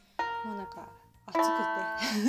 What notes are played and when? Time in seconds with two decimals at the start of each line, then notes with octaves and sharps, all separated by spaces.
0.19 A#4
1.35 A3 E4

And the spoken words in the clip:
もうなんか暑くて